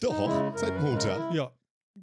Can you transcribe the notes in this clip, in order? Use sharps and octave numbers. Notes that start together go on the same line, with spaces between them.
D#4
C#3 G#3 E4
F#2 A#4
B4
C#3 G#3
A#4
E4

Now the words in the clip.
doch, seit Montag. Ja.